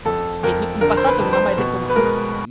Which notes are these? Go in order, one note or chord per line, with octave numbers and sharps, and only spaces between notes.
F2 A4
F2 A#4
D3 A#4
C5
B4
F2
C5
B2
B4
G#3 A#4